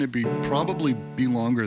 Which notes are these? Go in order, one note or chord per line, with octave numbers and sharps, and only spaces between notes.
D3 F#3 A3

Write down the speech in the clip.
to be probably be longer